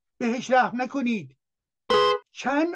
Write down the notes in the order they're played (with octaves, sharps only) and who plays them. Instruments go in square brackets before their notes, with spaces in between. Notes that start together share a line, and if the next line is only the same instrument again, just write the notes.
[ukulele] G#4 B4 [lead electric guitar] C5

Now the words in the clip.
بهش رحم نکنید. چند